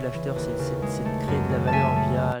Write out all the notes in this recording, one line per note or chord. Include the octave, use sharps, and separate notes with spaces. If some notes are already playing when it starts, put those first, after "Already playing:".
Already playing: C#3 C#5 E5
E3
D#2
C#3
G#3
A3
F#2
C#3
A5
A3 E5 G#5
A3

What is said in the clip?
l'acheteur, c'est de créer de la valeur via